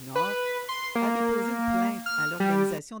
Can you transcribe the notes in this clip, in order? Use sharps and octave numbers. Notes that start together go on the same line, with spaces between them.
B4
C6
A#3
F6
G3